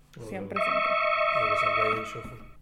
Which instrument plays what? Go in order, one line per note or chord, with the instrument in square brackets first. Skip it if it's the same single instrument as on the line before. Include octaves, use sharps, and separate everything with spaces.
[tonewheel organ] D#5 E5 C#6